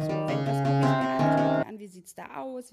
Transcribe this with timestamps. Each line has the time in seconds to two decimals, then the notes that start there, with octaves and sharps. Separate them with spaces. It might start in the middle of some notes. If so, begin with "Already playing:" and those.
Already playing: D#3
0.09 G3
0.28 C#3
0.46 C#3
0.65 C#3
0.82 C3 C4
1.01 C3
1.19 D#3 C#4
1.37 C3